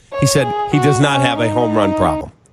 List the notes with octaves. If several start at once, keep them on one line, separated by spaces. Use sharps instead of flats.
C#5
G#4
F#4
C#4
D#4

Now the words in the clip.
He said he does not have a home run problem.